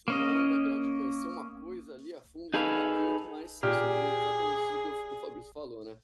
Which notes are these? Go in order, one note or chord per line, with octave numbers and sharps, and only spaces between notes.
A#3 C#4 D#5
D#4 G#4 A4 B4 F5
A#2 G4 G#4 F6